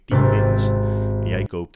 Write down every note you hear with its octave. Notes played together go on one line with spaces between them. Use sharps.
G#1 C3 C4 A6